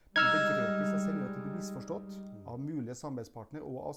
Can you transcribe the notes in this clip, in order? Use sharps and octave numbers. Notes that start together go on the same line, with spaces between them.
G3 G#3 D#4 E6 F6 G#6